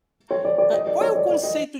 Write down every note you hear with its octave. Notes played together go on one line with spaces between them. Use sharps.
C#5
D5
D5
D#5
D5
C#5
D5
D5
D#5